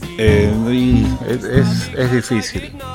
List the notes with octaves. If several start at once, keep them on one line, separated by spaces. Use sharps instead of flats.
F2 C#3 F#3 C#4
C2 A#2 F#3 C4
A#2 F3 A#3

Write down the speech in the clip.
eh, y es, es- difícil.